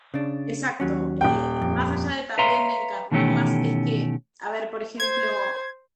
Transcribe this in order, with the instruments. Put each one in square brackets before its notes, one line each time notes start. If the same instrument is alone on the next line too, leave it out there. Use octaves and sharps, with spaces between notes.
[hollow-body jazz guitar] C#3 D4
D#2 F#3 C#4
[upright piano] D#1 G5
[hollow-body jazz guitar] F2
[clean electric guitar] B4 C#5 E5 F5 A#5 C6
B2 D#3 E3 A3 C#4 G4
[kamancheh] C5 [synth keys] G#6